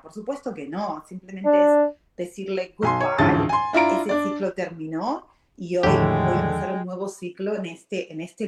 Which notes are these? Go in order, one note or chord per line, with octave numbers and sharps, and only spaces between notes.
D4
B1 G#5 C6
C#5
A1 D2 G#2 F3 A5 A6
G#5 C6
D4 E4 F4 A#5 D7
D4 D5
E2 A2 D3 D#3 F3 G#3 G4 G5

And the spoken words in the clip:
Por supuesto que no, simplemente es decirle goodbye, ese ciclo terminó y hoy voy a empezar un nuevo ciclo en este, en este